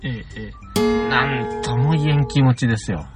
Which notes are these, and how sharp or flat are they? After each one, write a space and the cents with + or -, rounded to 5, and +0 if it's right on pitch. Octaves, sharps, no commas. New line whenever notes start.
A#3 +0 G#4 +30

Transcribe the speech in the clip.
ええ、えなんとも言えん気持ちですよ。